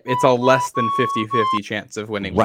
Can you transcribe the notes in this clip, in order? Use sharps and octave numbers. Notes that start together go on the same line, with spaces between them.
B5
B5
C#6
C#6
C6